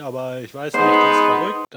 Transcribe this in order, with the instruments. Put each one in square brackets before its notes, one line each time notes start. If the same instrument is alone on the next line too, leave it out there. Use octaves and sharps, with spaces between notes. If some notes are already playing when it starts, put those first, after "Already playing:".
[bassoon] G#3 [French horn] B3 [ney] D#4 [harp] C5